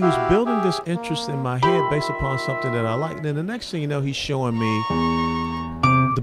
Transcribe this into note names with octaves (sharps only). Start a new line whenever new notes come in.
E4 F#4 G4 E5 F5
G4 G#4 E5
A#3
D#3 F4 G4 E5 B5
A#5 C#6
E2
C3 D6